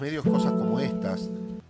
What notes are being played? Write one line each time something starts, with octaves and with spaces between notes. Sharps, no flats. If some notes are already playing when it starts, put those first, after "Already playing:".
F3 F#3 A3 A4 B4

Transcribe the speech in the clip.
medios cosas como estas,